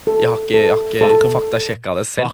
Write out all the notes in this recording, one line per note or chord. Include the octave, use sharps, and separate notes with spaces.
A4
A4
A4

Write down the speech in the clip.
jeg har ikke, jeg har ikke faktasjekka det selv.